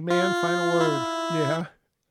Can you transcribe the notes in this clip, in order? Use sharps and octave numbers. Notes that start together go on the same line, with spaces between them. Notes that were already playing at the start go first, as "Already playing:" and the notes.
F4
E4